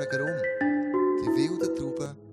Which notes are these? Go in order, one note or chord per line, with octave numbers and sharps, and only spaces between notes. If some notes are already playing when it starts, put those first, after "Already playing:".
Already playing: C5 A6
G6
C5 A6
B6
D4 A6
F#4
E4
B4